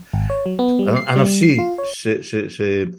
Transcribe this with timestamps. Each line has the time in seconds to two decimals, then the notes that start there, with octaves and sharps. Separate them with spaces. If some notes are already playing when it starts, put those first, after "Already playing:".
0.13 G#1
0.30 C#5
0.46 F#3
0.59 B3
0.79 G3
0.96 C7
1.16 G3
1.43 C7
1.59 F4
1.78 C#5